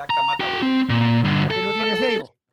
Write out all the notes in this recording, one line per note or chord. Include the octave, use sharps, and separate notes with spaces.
A#5
F#4 G5
C4
A#2
G2 D3
A4